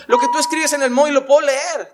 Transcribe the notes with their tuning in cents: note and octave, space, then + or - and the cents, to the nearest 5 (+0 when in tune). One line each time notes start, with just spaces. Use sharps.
B5 -40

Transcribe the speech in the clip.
Lo que tú escribes en el móvil lo puedo leer.